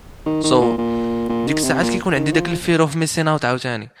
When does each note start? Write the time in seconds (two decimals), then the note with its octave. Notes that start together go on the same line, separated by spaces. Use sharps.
0.26 D#3
0.43 D#3
0.61 A#2
0.78 A#2
1.29 A#2
1.47 D#3
1.64 C3
1.82 A#2
2.16 D#3
2.33 F3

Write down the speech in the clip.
so, ديك الساعات كيكون عندي داك ال fear of missing out عاوتاني.